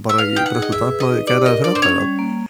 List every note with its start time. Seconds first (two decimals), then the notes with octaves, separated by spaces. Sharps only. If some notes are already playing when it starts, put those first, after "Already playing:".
0.09 E5
0.18 B4 F5
0.36 D#4 G5
0.46 F#5
0.55 G#4
0.62 D#5
0.72 G#4 E5
0.91 B4
1.00 D#5
1.09 D#4
1.27 G4 D5
1.45 A#4 D#5
1.64 D4 D5
1.75 C5
1.82 C#4 C#5
2.00 G3
2.19 A#3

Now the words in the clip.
bara í Bresku dagblæði gæraða fyrir þetta að,